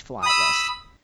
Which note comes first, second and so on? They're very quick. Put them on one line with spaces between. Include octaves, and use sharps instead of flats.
D#6 B5 E6